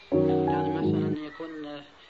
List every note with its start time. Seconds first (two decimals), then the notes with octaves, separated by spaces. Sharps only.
0.12 F#2 D#3 F#3 C#5
0.29 F#5
0.47 G#5
0.81 G#2 D#3 F#3